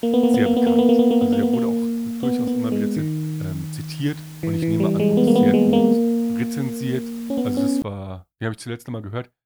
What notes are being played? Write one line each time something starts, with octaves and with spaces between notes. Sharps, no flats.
A#3
B3
A#3
B3
A#3
B3
A#3
B3
A#3
B3
A#3
B3
A#3
B3
A#3
B3
B3
G#3
D#3
E3
E3
G3
G#3
B3
A#3
B3
G#3
A#3
C#4
B3
C#4